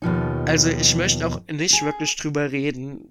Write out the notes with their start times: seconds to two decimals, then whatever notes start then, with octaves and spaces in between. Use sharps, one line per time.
0.02 D#2 B2 F3 D#4
1.73 G#4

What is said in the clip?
Also ich möchte auch nicht wirklich drüber reden.